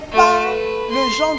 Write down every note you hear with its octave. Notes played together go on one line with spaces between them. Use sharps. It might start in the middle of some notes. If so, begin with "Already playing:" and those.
A3 A4
B4
C6